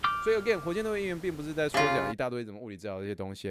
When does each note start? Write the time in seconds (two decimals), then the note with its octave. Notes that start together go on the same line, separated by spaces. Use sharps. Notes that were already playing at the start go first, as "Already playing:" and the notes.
0.04 D6 F6 G6
1.74 C#3 F4 G4